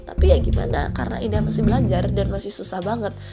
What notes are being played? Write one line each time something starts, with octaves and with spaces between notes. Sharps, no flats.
D2
D1 A#2
F#2
D#3 A3
B1 E2